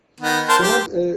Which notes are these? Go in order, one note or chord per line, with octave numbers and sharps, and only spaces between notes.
D#3 B3
A#4 C5 A5
G4